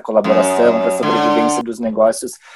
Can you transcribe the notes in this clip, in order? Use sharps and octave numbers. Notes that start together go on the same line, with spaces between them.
F#2
D3